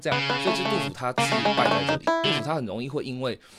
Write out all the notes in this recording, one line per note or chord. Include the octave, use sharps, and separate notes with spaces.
C#3 B3
B3
A3
A3
C#3 A#3
A3
G#3
A3
G#3
A3
D#4
E4
D3